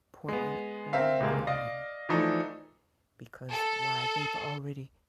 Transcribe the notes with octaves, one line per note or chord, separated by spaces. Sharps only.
G#3 B3
C4 A#4 E5 F5
C#2 C3 G#3 A#3
D5 D#5 F5 A#6
E3 F3 A3 D4 D#4 A4
A4